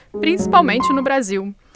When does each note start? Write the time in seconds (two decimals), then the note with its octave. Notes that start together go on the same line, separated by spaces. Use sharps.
0.14 G#3
0.39 F#3
0.80 C6